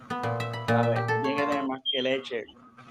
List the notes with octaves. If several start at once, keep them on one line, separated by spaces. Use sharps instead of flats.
B3
A#2
E5
B5
A#2
E5
G4
A4
C#5
F4
E5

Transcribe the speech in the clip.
¿sabes? Tú tienes que tener más que leche,